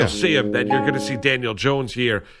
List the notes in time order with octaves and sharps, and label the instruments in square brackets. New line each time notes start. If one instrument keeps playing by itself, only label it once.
[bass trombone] G#2
[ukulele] C#4 C#5 G#5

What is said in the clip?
you'll see him. That you're going to see Daniel Jones here